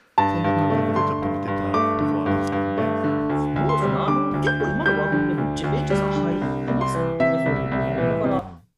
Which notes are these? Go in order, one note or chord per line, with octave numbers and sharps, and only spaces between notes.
G2 A5
G2
A3
D3 C6
G2
G2
A3 D6
D3
G2
G2
A3
D3
D2
D2
C6
G3
D3 D6
D2
G6
D2
G3 G6
D3
D2
D2
G3
D3
C2
C2
C6
E3
C3 E5
C2
C2
E3
C3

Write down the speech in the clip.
そんな感覚でちょっと見てたとこはあるんですけどね。どうですかね、あの結構今のワークリでもベンチャーさん入ってますね、そういう意味では。だから、